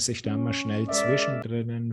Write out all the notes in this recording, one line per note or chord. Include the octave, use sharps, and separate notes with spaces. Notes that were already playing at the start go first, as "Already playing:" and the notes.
C#4
G#3 A#4 D5 E5